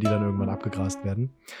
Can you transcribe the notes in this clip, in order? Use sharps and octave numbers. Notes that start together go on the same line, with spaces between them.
E4
A#3
A#3
C#4